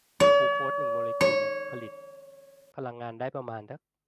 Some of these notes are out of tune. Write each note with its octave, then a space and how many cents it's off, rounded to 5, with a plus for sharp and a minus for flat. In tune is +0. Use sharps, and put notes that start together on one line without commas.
C#5 +45
C#5 -15